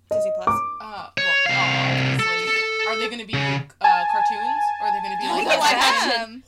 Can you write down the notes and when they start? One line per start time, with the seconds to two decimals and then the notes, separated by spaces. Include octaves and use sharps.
0.11 D#5
0.47 D6
1.18 C#5
1.46 C2 F5
2.19 A4
3.34 C#3
3.84 G#5 A5